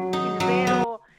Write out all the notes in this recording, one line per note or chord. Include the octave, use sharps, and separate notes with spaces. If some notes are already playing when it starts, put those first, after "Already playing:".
Already playing: F#3
D#4
F#3
B3